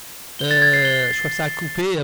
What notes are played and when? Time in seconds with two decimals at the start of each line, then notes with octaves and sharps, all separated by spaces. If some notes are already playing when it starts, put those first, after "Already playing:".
0.39 G7
0.51 A6
0.62 G#6
0.74 C7
0.85 G7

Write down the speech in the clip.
Euh, je crois que ça a coupé.